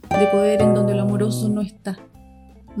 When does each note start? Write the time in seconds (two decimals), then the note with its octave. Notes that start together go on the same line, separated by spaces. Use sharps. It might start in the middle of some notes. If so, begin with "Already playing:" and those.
0.11 D5 G5
0.59 B2